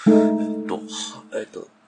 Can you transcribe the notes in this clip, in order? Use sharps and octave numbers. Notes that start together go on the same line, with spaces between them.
G#3 A3 D#4